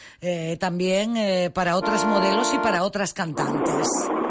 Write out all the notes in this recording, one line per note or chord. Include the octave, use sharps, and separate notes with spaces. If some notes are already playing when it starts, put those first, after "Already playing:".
A3 D4 F4 A#4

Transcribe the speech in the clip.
eh, también eh, para otras modelos y para otras cantantes?